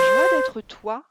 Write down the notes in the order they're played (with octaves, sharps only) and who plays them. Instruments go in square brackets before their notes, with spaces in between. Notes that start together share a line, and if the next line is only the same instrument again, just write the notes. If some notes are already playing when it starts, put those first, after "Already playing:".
Already playing: [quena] C5